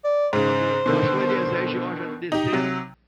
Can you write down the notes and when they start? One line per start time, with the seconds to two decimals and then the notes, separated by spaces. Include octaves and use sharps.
0.05 D5
0.33 G#2 C#3 C5
0.86 B2 D3 D#3
2.32 D#4 G4
2.53 C3 F#3